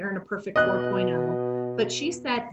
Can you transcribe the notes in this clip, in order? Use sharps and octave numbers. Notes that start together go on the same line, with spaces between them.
B2 D#5 F#6